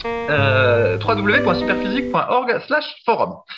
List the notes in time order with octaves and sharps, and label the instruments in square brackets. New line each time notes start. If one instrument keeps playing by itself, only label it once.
[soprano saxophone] A#3
[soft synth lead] G#2 [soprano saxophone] A4
[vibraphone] D#4
[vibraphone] B3 G4 B4 [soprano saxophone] D5
[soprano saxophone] D#4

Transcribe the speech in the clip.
Euh, www.superphysique.org slash forum.